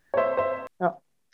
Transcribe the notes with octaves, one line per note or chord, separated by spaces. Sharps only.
C#5
C5 E5
C5 E5